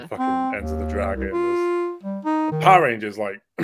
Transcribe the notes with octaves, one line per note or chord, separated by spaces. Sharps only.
C4
D#2
C2
F4
G3
D#4
D#3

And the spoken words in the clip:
and fucking Enter the Dragon. There's, Power Rangers like